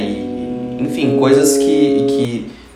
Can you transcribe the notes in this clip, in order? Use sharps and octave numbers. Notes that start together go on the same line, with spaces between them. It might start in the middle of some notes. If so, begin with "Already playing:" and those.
Already playing: B2
C#3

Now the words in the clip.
E, enfim, coisas que, que